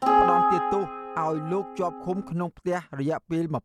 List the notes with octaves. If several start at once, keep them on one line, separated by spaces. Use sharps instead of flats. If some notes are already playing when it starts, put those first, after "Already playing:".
C4 G#4